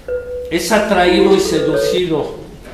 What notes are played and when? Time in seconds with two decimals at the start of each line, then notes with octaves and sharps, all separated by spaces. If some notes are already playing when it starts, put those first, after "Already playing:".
0.08 B4
1.07 E4
1.20 F#4
1.32 G#4
1.45 A4
1.57 B4
1.69 B4
1.74 A4 C#5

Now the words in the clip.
es atraído y seducido